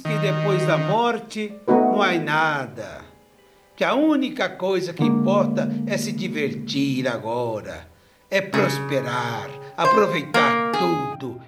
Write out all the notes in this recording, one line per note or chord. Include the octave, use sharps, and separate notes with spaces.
D#3
A3 B3 D#4 F#4 B4
D3 G#3 A#3
C#3
C5
A#3
G#4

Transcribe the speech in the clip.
que depois da morte não há nada, que a única coisa que importa é se divertir agora, é prosperar, aproveitar tudo